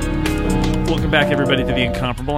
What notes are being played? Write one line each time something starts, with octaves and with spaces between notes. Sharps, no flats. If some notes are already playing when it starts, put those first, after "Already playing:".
Already playing: A#2 F3 B3 D4
B2 F#3 A#3 D#4
A#2 F#3 D4 D5 F5
B4 D#5
D5 F5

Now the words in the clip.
Welcome back, everybody, to The Incomparable.